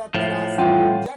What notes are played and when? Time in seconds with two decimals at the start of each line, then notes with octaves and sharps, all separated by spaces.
0.14 A2 F3
0.58 E3 G3 A3 F4 F#5 G5 C6